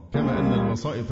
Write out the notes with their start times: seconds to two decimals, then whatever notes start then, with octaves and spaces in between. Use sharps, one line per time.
0.14 C#2 C#3 E3 A#3
0.24 G#3
0.35 G3
0.45 G#3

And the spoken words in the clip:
كما أن الوسائط